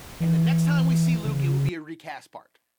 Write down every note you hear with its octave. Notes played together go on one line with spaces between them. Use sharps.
E3
C#3